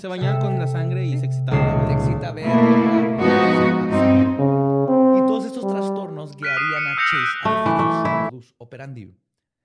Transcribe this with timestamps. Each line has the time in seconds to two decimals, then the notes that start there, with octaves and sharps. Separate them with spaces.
0.21 C3 A4 E5
1.51 D#1 C#2 C#4 C7 E7
2.43 B2 A3 A#3 E4
3.20 G#2 B2 F3 B3 D#4 F#4
3.89 G2 C4 D#4
4.39 C#3
4.88 C4
5.63 G3
6.43 F6 F#6 B6 D7 D#7
6.57 D#6 C7 D#7 E7
6.76 C#7
6.97 E6 F6 G6 A#6 C#7 F7
7.12 F#6 D7
7.45 A3
7.66 E3
7.79 A3
8.05 E4